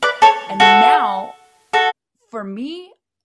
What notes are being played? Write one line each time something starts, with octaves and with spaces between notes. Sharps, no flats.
B4 D5
A4 C#5
F#4 A4
F#4 A4